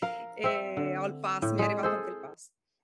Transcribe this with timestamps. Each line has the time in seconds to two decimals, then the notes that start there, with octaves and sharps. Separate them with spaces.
0.02 A#4 F5
0.44 C4 E5
0.77 D3
1.42 A2
1.59 G#3 G#4
1.83 G#4 A4 C5